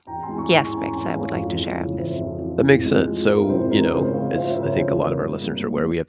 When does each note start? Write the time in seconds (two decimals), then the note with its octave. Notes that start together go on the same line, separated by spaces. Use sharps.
0.07 E2 G5 A#5
0.23 G#5 C6
0.28 G#3
0.38 A#5 C#6
0.49 E3
0.55 G#5 C6
0.71 C#4 A#5 C#6
0.88 A#5
0.92 E2 G#5 C6
1.13 G#3 C#5 F5
1.35 F2
1.57 E3
1.79 C#3
1.99 F2 C5 E5
2.21 F2
2.42 E3
2.64 C3
2.85 G#3
3.06 F3
3.28 E4 A#4
3.49 C3 C5
3.70 G#3 A#4
3.92 C#3 C5
4.13 G#3 C#5 F5
4.35 F3 C5 E5
4.50 E5
4.56 C#3 A#4 C#5
4.70 C5
4.78 C#3 A#4
4.99 G#3 A#4
5.20 G2
5.42 A#3
5.63 E3